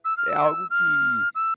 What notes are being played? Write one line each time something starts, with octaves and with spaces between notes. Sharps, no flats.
E6
F6
E6
F6
E6